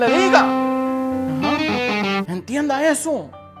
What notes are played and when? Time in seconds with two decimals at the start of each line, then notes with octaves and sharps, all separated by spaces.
0.07 C4
1.43 D4
1.59 D#4
1.69 G#3
1.73 B3
1.88 G#3
2.03 G3